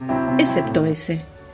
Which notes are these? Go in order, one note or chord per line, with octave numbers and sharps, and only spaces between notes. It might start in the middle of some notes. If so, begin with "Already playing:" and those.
Already playing: C3
F#3 C4 E4 G4
C3
F#3 C4 E4 G4
A2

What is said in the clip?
excepto ese,